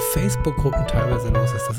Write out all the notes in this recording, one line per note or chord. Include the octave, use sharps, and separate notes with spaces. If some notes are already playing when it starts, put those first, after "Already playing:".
Already playing: A4 B4
B2
D3
D3
E3 E5
D5
D3 C#5
C#3 B4
B2
C#5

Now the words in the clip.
Facebook-Gruppen teilweise los ist, das